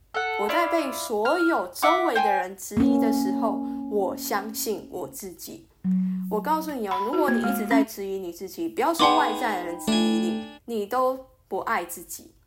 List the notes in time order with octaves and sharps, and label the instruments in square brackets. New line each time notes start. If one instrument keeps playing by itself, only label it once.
[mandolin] A4 F#5
E4 F4 D5
F6
E5 F#5 D6
C5 G5 G#5
[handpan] A#3 C#4
[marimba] F#3
[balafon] B5
F#4
A#3
G#3
C#4
[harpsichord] B3 G#4 [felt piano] D#4 G5 B5 [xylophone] F#5 C6 D6
[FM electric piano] A3 [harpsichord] D4 G#5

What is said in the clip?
我在被所有周围的人质疑的时候，我相信我自己。我告诉你哦，如果你一直在质疑你自己，不要说外在的人质疑你，你都不爱自己。